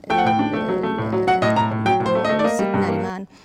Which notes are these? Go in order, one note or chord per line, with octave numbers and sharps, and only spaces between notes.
A3 G5
F#5
A2 G5
D4
A3
F#3
A3
A2
F#3
F#3 F#5
A2 D#5
A2 A#5
A2
F#3 G5
A2
C5
A3
D#5
A3
D5
A#3 D#5
G3
G2
A#3